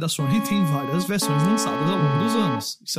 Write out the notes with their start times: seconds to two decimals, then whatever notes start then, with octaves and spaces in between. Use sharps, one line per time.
0.19 C#4
1.22 A3 C#4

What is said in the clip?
da Sony tem várias versões lançadas ao longo dos anos. Isso